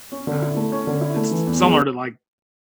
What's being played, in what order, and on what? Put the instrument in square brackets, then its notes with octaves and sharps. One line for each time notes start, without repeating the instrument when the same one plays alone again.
[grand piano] C#4
D3
E4
A3
C#4
D3
E4
A3
E3
E2
G#3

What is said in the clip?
um, it's similar to like